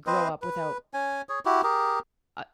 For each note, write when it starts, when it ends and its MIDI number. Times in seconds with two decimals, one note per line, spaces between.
0.07 0.28 60
0.07 0.28 71
0.07 0.28 72
0.07 0.28 75
0.42 0.78 71
0.94 1.22 61
0.94 1.22 80
1.29 1.39 68
1.29 1.39 73
1.45 1.62 64
1.45 1.62 66
1.45 1.62 67
1.63 1.99 67
1.63 1.99 68
1.63 1.99 70